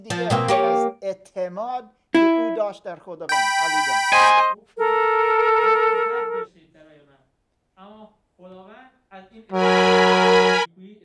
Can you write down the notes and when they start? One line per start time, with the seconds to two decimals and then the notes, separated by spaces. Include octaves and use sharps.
0.10 F3
0.30 B2 A#3 C4
0.48 A#3 G4 C#5
2.15 E4
3.29 G5 B5
4.13 C5 D#5 G#5
4.78 A4 A#4
9.52 F#3 A#4 G#5 B5